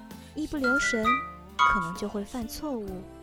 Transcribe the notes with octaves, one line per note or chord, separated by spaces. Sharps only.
F6
F#6 B6
D#6 B6 D7
B5 C#6 D#6 F6 C#7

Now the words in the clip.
一不留神，可能就会犯错误，